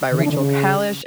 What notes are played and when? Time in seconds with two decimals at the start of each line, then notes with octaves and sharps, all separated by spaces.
0.11 D3
0.18 E3
0.24 D4
0.31 D3
0.38 C#3